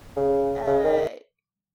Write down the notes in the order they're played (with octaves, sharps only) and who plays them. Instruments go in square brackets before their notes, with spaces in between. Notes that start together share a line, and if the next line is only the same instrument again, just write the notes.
[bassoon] C#3
C#3
D#3